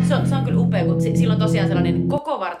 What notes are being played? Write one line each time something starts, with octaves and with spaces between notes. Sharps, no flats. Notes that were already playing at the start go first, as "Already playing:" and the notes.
Already playing: F1
F1
F1
E3
F1
E3
F2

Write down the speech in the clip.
Se on, se on kyllä upea, kun sillä on tosiaan sellainen koko